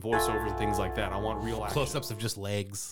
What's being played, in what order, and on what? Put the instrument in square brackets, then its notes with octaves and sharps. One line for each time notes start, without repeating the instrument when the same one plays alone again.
[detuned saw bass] B1 [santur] A3 F4 E5 [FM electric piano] F#5 G#5 A6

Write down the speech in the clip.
voiceovers and things like that. I want real action. Close ups of just legs.